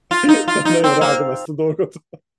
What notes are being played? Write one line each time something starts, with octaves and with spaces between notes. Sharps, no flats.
F4
D#4
F4
D#4
C4
A#3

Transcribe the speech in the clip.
Nagyon rágom ezt a dolgot.